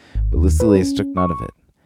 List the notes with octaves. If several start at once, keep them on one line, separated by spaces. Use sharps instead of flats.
G#1
D#2
B4
C#4
C#6